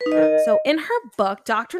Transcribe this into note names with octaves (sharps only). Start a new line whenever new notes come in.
B4
D#4
D#5
A#4
D#5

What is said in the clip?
So, in her book, Dr.